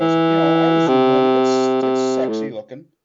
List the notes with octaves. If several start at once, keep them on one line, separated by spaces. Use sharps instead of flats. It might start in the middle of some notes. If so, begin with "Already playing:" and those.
Already playing: E3
C3
C3
A2